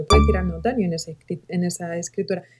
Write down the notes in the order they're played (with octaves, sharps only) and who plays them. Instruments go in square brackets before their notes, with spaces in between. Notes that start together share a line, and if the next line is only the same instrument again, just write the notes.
[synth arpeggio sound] D2 D6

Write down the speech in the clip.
lo puede decir al notario en, en esa escritura,